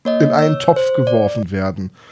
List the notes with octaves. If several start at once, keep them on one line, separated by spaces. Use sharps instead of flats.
A#3 C#5 D#5
C#5 E6
C5
D5